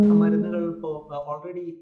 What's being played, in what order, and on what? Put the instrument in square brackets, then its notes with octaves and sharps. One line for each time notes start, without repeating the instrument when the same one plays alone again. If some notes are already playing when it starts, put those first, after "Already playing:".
Already playing: [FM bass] G#3